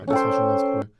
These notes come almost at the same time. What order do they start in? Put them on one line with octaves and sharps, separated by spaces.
C#4 A4 G5 C5